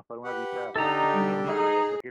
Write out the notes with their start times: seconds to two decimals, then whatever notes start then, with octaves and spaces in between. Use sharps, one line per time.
0.24 G4 B4 F#5
0.76 D3 D#4 G4 A4 A#5
1.13 G3
1.48 D#4 G#4